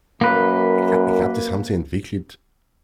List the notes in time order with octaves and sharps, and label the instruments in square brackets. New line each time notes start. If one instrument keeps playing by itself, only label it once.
[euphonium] F#2 [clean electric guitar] A#3 B4